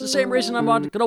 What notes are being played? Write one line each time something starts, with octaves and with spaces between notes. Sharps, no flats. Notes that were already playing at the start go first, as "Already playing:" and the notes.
Already playing: C4
G3
F4
D3